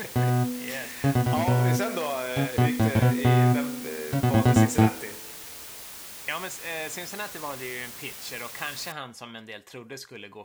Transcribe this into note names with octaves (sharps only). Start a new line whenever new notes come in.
B2
C#3
B2
B2
A2
B2
C#3
B2
A2
A2
B2
B2
C#3
B2
A2
B2
A2
A2